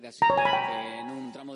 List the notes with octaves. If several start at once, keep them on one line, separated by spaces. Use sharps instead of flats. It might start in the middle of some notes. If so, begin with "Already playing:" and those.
A#5
C#5
G#5
B5
G5